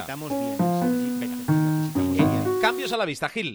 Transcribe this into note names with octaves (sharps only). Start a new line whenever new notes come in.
C#4
F3
B3
D#3
F#2
G#1
F#4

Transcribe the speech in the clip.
necesitamos bien, ¿eh, Sergi? Venga. Te, te necesitamos Eh, bien. Cambios a la vista, Gil.